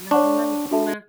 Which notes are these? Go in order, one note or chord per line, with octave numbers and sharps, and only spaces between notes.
D4 C#5 F#5 C#6
D4 F#4 A4 E5 A5